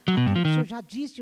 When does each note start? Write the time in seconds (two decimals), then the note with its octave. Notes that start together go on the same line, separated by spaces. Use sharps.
0.08 F#3
0.17 B2
0.26 G2
0.36 F3
0.45 D#3